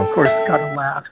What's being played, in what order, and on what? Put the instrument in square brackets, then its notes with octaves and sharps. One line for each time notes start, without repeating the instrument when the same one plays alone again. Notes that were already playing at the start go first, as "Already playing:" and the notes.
Already playing: [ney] A4 [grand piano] G5
[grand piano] E5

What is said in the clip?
Of course, got to laugh.